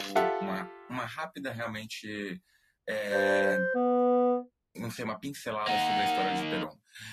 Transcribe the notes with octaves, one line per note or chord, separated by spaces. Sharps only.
F4 G4 A4 E5 F#5
G2 C5
B3 B4
A#3 D#4 F#5